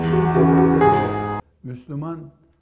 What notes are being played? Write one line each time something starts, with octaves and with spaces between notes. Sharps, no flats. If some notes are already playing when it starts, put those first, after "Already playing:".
Already playing: E2
F#4
C#3 E3 F#4
F#4
G#2 G#4